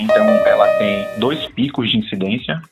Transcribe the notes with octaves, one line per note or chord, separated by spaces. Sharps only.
D#5
D5
D5
D#5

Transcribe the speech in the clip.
Então, ela tem dois picos de incidência.